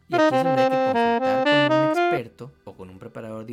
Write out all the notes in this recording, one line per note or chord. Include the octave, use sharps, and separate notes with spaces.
F4
D#4
C4
C4
C4
C4
A#3
C4
D4
D#4
F4